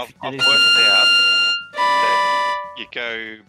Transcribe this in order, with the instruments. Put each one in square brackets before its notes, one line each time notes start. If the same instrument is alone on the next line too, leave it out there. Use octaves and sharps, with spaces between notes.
[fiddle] F6
D5 B5